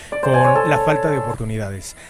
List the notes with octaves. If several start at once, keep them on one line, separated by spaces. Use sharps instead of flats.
D5
C5
G#5
C#5
A4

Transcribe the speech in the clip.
con la falta de oportunidades.